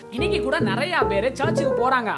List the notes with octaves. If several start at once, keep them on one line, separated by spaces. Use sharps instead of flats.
C2 G#4
C3 E3 A3
C2 A4
C3 E3 A3 A4
C#5
C5
B4
A#4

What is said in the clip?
இன்னைக்கு கூட நிறைய பேர் சர்ச்சுக்கு போறாங்க.